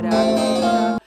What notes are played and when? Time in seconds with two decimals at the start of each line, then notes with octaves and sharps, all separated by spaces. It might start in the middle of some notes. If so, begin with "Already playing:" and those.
Already playing: A2 F3 A#3
0.11 A1 A3 C4
0.37 A1 C4 D#4
0.55 F#4
0.62 A#3 C#4 F4